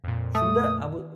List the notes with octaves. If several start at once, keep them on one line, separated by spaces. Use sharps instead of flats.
F2 A#2
A3 D#6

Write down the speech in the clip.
Shunda abu